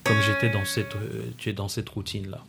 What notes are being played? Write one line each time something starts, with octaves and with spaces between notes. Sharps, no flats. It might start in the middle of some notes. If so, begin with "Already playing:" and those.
C#4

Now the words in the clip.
Comme j'étais dans cette, euh, tu es dans cette routine-là.